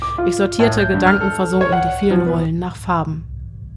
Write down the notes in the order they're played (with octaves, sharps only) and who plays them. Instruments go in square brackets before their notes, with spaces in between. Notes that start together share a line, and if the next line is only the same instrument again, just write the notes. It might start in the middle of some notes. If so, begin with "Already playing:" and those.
[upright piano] D6
F4
A2
G6
G2
F6
A4
C#5
F#5
F3
B3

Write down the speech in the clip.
Ich sortierte gedankenversunken die vielen Rollen nach Farben.